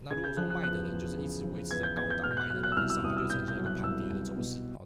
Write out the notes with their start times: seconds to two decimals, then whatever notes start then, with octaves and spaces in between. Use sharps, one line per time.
0.11 C#3 G#6
0.24 G6
0.37 F3 F#6
0.50 F#6
0.64 E2 F#6
0.90 E2
1.17 C#3
1.43 F3
1.70 E2 G#6
1.83 G6
1.97 E2 G#6
2.10 G6
2.24 B2 F6
2.31 G6
2.37 F#6
2.50 F#3 F#6
2.63 F#6
2.72 E6
2.77 C2 F6
2.90 E6
3.03 C2 D#6
3.17 E6
3.30 B2 G6
3.48 G6
3.57 F#3
3.66 F#6
3.83 C2 E6
4.10 C2
4.37 B2